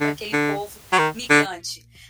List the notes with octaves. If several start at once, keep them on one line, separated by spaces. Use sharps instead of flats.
D3
D3
F#3
D#3
D3